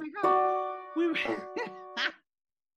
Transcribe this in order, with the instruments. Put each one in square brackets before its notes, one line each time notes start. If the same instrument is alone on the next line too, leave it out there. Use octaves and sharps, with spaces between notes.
[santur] F#4 D5